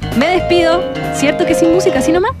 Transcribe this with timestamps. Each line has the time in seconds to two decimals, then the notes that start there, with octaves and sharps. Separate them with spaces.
0.02 D#3 F#5
0.15 F5
0.25 G#3 D#5
0.40 F5
0.49 C4
0.71 F#2 F#5
0.95 D#3 F5
1.15 G#3 D#5 F5
1.41 F3 G#5
1.64 G#3
1.86 C4 A#5
1.98 G#5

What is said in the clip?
me despido. ¿Cierto que sin música? ¿Así nomás?